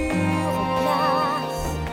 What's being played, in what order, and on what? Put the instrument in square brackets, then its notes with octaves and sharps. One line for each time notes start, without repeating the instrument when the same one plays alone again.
[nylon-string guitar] G2 F3 [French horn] C4 [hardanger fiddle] C5 A#5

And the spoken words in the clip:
remplaces